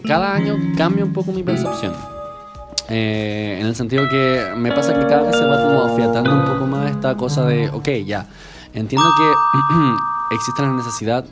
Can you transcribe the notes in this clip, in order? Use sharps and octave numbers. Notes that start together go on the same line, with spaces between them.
A3
D#3 F3 C#4
C3 G#3 A3 E4 F#4
D5 G#5 D#6
E5
A#3 C#4 D5
A#2 F5
A#2 C#3 F3 B4 D#6
G#3
D3
A#5 D6 D#6 G6